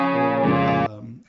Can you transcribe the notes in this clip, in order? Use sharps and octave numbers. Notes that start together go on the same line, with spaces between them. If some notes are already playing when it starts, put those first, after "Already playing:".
Already playing: C#3 F3
F2 A#2 C#3 G#3 C#4